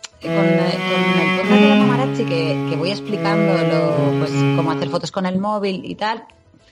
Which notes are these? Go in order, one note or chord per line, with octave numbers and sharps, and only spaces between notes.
E3
F#3
G#3
C#3
E3
C#3
C#3